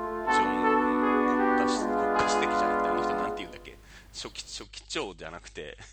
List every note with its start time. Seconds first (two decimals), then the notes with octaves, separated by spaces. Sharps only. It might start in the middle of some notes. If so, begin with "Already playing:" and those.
Already playing: A3 F4
0.26 B3 D4 F#4 A4
0.64 A4
1.01 G#4
1.39 G4
1.77 G#3 B3 D4 F4
2.14 G#4